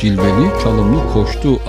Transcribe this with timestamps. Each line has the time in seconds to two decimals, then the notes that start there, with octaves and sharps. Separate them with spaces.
0.18 B2 A#4 C#5
0.39 G#3
0.59 B3
0.80 B2
1.00 B2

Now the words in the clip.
cilveli, çalımlı koştuğu